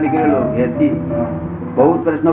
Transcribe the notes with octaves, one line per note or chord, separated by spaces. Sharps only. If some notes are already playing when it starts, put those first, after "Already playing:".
C3 G5
F#5
G#3
E5
D2 D#5
E3
C3 D5
E2
E2 D5
D#3
F3
B3
C3 F#5